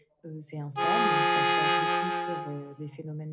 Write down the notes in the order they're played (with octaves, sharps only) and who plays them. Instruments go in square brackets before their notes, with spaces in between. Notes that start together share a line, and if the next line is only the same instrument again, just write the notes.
[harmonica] F3 G#4